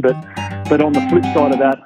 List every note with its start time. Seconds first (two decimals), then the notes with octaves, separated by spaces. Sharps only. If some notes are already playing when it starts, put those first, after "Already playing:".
0.08 D#3
0.22 G2
0.36 G2 G#5 A#5
0.51 G2
0.65 G2 F#5 G#5
0.80 G2
0.94 C4 F5 G5
1.09 G2
1.23 G3 F#5 G#5
1.38 C4
1.52 A#3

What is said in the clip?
But but on the flip side of that,